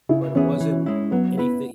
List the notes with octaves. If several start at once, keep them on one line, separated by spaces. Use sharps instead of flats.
C#3 E4
E3 B3 C#4 G#4
E3
G#3 E4
F#3 B3
B3 E4 B4